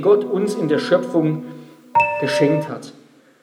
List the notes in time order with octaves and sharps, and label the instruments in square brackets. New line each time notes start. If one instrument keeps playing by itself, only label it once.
[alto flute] B3
[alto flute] D5 [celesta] A#5 E7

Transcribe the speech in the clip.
Gott uns in der Schöpfung geschenkt hat.